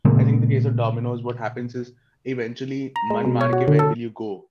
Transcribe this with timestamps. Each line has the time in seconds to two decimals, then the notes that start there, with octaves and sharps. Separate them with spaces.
0.05 A#2 C#3 G#3 A#3
2.96 A#5
3.10 G#3
3.26 B2
3.41 C#5
3.53 F#4
3.68 D3
3.79 A4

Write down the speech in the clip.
I think the case of Domino's, what happens is eventually, man marke, where will you go?